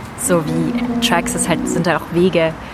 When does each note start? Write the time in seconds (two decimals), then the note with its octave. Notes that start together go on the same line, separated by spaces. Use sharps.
0.22 B3
0.26 F3 C#4
0.47 G#1 B3
0.68 G#1 A#3
0.89 G#1 A#3
1.10 F#3 A#3
1.30 F#3 B3
1.45 D#4
1.51 A#1 C#4
1.64 F#4